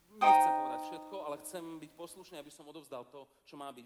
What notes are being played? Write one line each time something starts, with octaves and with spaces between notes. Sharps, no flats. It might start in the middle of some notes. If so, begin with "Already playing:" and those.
D#4 C5 G5 D#6